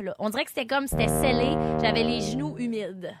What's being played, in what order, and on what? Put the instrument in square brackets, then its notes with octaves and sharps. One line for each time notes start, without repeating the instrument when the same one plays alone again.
[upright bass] A#1 D#3 [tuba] D#2